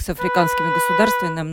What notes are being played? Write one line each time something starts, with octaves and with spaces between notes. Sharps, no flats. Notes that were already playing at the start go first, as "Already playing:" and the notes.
B4